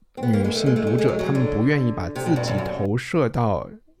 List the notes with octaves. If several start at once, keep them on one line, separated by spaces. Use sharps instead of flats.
C4
B3
A#3
G#3
A3
G#3
A3
G#3
G#3
F#3
F#3
D3
C3
B2
G2
F#2
F#2